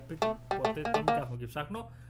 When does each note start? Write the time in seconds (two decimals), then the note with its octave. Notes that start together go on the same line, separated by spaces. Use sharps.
0.22 A3
0.51 G3
0.65 A3
0.85 A#3
0.94 A3
1.08 A#3